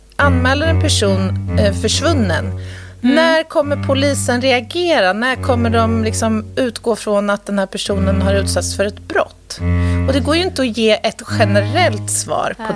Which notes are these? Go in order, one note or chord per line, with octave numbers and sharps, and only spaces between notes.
F2
F#2
G2
F2
F#2
G2
F#2
F2
F2
G#2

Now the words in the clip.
anmäler en person eh, försvunnen, när kommer polisen reagera? När kommer de liksom utgå från att den här personen har utsatts för ett brott? Och det går ju inte att ge ett generellt svar på Nej.